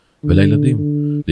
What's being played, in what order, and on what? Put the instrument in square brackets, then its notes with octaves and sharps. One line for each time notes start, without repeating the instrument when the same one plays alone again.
[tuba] D3
D3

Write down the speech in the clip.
ולילדים.